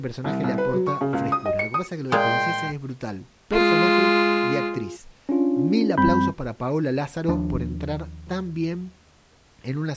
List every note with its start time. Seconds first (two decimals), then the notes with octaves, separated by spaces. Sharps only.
0.24 C2
0.44 C2
0.58 B4
0.73 F#3
0.87 C#6
1.01 C#3
1.13 C#2
1.32 D#6
1.46 D#5
1.59 C#7
1.74 D#6
2.12 A#2 G#3 G5 C6
3.52 G#3 F4
5.29 C#4 D4 F4
5.98 G#1 F#2 G3 C4 B5 G6
7.28 D#2 F3 D4